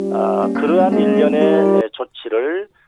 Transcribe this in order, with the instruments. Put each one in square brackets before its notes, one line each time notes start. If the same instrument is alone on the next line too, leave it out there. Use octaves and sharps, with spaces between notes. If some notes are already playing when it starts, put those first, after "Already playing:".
Already playing: [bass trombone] G3 [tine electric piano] C#4 F4
[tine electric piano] A#3 C#4
A#3 C#4
G3 A#3
G#3 C4
[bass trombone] G#3 [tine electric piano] A#3 C#4
[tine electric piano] C4 D#4
[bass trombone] G3 [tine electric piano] D#4 G4
[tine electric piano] A#4
F4